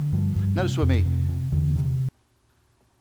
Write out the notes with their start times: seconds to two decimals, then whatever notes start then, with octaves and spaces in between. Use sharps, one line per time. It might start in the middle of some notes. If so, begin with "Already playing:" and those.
Already playing: D3
0.12 G2 F3
0.35 G2
0.59 C3
0.82 F2
1.05 C3
1.29 C3
1.52 E2 D3
1.76 C3